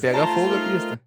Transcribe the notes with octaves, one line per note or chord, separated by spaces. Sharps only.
A3 F4 C5 A5 A#5
D#4 A#4